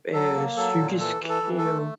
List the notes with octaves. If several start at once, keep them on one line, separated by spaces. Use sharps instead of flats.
F#3 A4
A#3
F#3 A4
A#2
E3 A4
E3
A4
E3
A4
A3